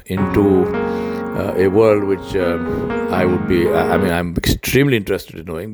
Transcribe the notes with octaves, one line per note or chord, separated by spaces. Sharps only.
F2 C#3 F#3
G#3
G#3
A#3
B3
G#3
A#3
G#2 D#3
G#3
A#3
B3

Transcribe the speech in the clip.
into uh, a world which um, I would be, I mean, I'm extremely interested in knowing,